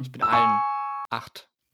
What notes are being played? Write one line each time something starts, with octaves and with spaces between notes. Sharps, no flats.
E6
G#5 C#6